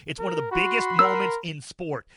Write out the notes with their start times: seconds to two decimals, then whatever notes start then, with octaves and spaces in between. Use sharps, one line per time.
0.19 A#4
0.52 F#4 F#5 B5 C6
0.99 A#4 E6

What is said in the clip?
It's one of the biggest moments in sport.